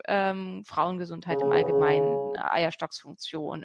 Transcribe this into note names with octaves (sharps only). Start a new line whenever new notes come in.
C#3
C#3
E2
C#3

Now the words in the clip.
ähm, Frauengesundheit im Allgemeinen, Eierstocksfunktion,